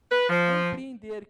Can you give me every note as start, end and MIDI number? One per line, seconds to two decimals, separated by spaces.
0.11 0.28 71
0.29 0.71 53